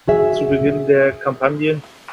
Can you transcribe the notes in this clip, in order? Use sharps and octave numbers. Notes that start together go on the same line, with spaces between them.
F#4 G#4 E5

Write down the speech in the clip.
zu Beginn der Kampagne.